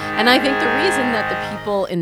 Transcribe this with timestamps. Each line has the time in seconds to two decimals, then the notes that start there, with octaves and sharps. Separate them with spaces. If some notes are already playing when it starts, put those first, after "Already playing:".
Already playing: G#2 D#3
0.12 G4
0.40 G#4
1.26 D#5